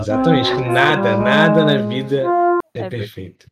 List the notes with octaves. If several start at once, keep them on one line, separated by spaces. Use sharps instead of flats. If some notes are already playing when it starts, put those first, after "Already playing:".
C4
B2
F4
G3
G#3
F4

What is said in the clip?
Exatamente. Nada, nada na vida é, é perfeito.